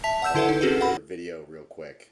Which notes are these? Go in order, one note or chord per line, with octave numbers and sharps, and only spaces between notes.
E5 A5 B6 F7
F#5 A5 E6 G6 E7
D3 E4 A4 B4 F#5
D#4
C4 C#4 F#4 G#4 A4 B4
F#5 B5